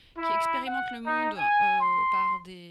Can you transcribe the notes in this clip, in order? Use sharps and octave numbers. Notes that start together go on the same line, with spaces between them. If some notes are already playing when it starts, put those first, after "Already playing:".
E4
F#5
D#4
G#5
C6